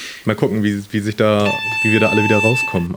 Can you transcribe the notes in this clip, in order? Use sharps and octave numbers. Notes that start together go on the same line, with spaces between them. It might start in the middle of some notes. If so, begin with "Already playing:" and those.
A5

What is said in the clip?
mal gucken, wie, wie sich da, wie wir da alle wieder rauskommen.